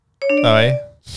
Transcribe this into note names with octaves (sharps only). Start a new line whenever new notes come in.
C#5
D4
D5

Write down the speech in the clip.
Davai,